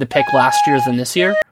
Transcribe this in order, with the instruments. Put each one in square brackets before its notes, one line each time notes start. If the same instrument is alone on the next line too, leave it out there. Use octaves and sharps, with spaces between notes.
[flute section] F#5
G#5
D#5